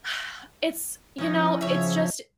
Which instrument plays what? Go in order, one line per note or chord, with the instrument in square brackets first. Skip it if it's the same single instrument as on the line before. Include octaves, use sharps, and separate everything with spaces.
[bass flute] F3 [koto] C#4 D#4 [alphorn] E4
[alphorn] C#3 [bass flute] F3 [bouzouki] C#5 E5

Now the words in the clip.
It's you know, it's just